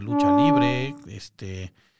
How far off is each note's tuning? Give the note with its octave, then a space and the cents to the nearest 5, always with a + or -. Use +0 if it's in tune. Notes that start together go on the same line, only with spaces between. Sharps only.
D4 -30